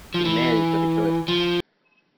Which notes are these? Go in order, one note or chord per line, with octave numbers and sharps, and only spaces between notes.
F3
E3
F3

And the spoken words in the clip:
inéditos y todo esto.